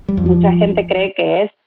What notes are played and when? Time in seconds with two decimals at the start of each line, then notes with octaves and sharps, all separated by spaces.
0.08 G3
0.17 F2
0.26 F3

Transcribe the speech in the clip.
mucha gente cree que es,